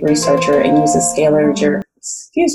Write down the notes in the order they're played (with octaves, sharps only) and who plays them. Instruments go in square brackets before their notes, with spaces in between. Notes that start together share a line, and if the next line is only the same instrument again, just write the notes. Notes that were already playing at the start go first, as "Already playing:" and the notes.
[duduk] E3 [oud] A#3
[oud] C4
C4
A#3
[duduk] G3
A3
G3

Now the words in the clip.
researcher and uses scalar excuse